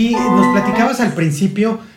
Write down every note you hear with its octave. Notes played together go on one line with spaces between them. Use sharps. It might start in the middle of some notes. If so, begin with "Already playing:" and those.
B3 A5 C6
B6
B3
A3 E5 A5 A#5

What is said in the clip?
y nos platicabas al principio